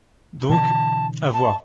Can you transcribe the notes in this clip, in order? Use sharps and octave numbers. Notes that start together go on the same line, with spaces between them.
B2 D3 E3 A5
A5